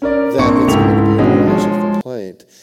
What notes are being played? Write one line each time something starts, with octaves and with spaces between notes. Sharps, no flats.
C#4 A#4 D5
A#1 A#3 C4 D4 C#6 C#7
C#2 G#2 A3 E4 G4 F7
G#1 B2 D3 G#3 C#4
F3 G#3 C#5